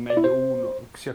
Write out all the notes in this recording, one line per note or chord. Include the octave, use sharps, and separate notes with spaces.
D5
E4
C5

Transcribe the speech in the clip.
meglio uno, sia